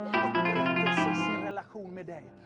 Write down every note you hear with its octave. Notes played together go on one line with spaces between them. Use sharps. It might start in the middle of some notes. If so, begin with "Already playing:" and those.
Already playing: G#3
A#2 E4 G4
F3 E4
F4
C3 E4
F4
F3 F4
F4 G#4
G#2 E4 G4
F4
E3